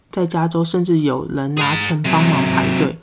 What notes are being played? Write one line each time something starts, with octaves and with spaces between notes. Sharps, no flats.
G#4 A#5
C3 F#3